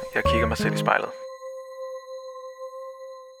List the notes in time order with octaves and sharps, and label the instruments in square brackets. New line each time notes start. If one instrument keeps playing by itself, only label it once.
[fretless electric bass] D#2 [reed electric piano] C#5 C#6
[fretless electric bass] D#3 G#3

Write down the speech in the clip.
Jeg kigger mig selv i spejlet.